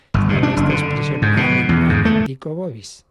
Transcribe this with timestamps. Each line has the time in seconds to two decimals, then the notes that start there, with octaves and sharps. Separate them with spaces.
0.14 G1
0.29 G2
0.43 D4
0.57 F#1
0.69 D3
1.22 G#2
1.37 B2
1.69 E2
1.89 G#2
2.05 A3